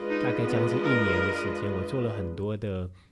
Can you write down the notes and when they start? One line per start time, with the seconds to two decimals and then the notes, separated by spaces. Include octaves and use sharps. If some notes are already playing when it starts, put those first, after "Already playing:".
Already playing: G#3 D4 F4 B4 D#5
0.10 D#4
0.46 B3
0.83 A#4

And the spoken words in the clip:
大概将近一年的时间，我做了很多的